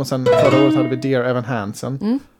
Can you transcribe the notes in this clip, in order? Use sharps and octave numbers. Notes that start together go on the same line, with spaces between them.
B4
E5
D#5
F#4
D#4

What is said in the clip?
Och sen förra året hade vi Dear Evan Hansen, Mm.